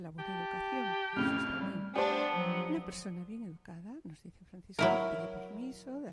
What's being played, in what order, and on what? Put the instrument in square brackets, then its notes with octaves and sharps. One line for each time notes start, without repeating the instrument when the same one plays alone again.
[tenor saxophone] G4 [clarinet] A5
[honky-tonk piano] F2 A2 C#3 [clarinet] F6
[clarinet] G3
[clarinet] A3 [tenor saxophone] B3 [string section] D4 [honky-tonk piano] G4 C5
[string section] F3 [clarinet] F#3
[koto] F#3 E4 A#4